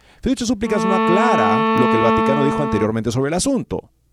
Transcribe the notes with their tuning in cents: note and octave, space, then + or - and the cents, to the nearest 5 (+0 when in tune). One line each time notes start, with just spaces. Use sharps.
A3 +20